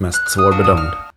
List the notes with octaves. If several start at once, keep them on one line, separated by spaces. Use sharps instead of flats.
F#6
F6
D#6
A#3 D4 F#4
D#6
F6